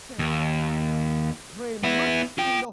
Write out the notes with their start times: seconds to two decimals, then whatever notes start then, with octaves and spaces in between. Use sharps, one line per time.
0.19 D#2
1.84 B3 E4
2.38 F4 G5